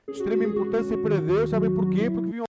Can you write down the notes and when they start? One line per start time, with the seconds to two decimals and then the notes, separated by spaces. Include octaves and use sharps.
0.08 C#4 G#4
0.20 F#4
0.32 G#3 F#4
0.44 G#4
0.56 C#4 F#4
0.81 C#4
1.04 D#3
1.28 D#2
1.52 F#3
1.76 F#3
2.00 E4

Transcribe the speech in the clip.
de extrema importância para Deus, sabem porquê? Porque viviam